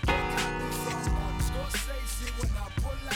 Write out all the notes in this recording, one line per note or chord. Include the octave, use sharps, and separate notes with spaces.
D#3 F#3 B3 G#4